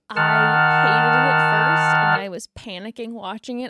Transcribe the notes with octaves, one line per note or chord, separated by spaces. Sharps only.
D#3 F#5 A5 F6